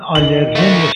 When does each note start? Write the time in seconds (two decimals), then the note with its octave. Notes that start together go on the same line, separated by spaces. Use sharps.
0.15 D#3 F#7
0.56 A3 F#4